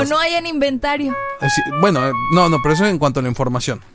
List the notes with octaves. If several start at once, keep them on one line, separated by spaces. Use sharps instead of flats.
C#5
G#5
D5
D#5
C#6
A5